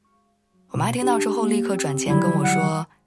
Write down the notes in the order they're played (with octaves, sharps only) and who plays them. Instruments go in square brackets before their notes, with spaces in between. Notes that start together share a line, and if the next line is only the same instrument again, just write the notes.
[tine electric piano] B2
[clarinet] D4 [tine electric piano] G4
[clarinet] A#3
C4
[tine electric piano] D3 F#3 G3 [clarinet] E4
[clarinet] F#5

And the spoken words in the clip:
我妈听到之后立刻转钱跟我说